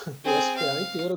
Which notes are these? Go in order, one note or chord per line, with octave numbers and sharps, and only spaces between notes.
C4 G#4
F5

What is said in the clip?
o SPA inteiro